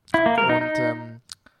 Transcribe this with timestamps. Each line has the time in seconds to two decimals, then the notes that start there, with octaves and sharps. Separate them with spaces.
0.14 E4
0.26 A#3
0.38 A#4
0.49 D#4
0.61 D#4